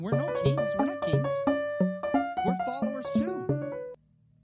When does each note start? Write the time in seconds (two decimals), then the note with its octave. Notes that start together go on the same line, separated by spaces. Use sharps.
0.12 C#3 D5
0.28 B4
0.35 C#5
0.46 C#3
0.58 D5
0.79 C#4 D5
1.02 D5
1.13 C#3
1.24 C#5
1.47 C#4 D5
1.81 F#3
2.03 D5
2.14 C#4 F5
2.37 F#5
2.48 F#3
2.59 F5
2.82 A3 D5
3.05 C#5
3.15 A3
3.27 F#4
3.49 C#3 D4
3.61 C#5
3.72 B4